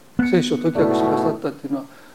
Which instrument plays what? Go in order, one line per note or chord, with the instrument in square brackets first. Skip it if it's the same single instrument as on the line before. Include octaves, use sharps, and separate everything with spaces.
[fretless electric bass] B3 [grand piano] F#6 C#7
[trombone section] G#2 B2 [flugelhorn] A3 [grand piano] E4 D5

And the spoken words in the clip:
聖書を解き明かしてくださったっていうのは